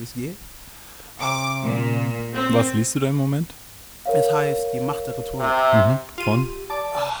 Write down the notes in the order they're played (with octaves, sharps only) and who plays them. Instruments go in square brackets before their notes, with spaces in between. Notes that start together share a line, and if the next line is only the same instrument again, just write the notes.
[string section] D6
A#2
C4
[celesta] A#4 C#5 F5
[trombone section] C3
[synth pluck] F4 D#7 [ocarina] G4
[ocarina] D5 [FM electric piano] A5 D6